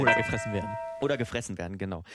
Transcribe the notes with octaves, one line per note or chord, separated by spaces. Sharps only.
E5 A#5 G6 B6 D7 E7